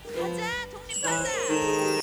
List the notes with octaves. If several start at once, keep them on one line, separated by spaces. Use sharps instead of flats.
A#4
F3 B4
E3 C#5
C5
A#4
D#3 A4
G#4
G4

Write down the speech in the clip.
가자. 독립하자.